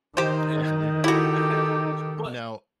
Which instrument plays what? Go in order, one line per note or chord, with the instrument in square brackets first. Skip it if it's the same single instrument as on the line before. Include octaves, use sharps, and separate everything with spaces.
[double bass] D#3 [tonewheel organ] D#4 [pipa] G4 C5
[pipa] E4 F#4 [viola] G4 A4